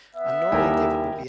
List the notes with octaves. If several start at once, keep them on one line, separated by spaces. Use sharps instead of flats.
B3 E5
D#2 G3 E4 G4 A#4 G#5